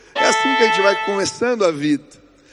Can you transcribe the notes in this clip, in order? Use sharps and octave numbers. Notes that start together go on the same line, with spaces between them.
A4 E5